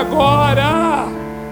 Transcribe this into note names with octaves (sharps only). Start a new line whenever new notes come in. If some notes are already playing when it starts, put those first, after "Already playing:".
Already playing: F#3
C#2 A#2